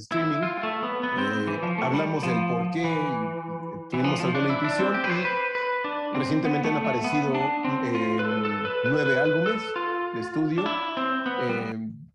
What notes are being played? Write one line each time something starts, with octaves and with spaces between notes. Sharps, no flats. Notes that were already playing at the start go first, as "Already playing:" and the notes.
E4
F4
G3
A3
B3
B3
C4
E3
F3
A3
G3
F3
E3
E3
F3
F3
D4
E4
D4
C4
G4
B4
C5
B4
B4
D4
C4
B3
A3
A3
B3
D4
C4
F4
B4
A4
A4
B4
B4
B4
B4
A4
F4
D4
E4
C4
B3
G3